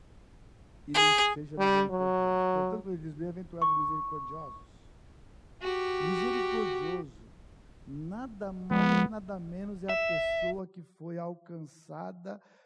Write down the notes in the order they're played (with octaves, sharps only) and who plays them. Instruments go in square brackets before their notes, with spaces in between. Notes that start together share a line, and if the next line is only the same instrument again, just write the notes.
[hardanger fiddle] G#4
[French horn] G3
F#3
[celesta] C#6
[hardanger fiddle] F#4 G4
[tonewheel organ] F3 G#3 [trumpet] B3
[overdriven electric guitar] E5